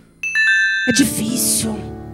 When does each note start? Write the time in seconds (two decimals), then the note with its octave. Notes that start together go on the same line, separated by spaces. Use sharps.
0.23 E7
0.35 A6
0.47 G6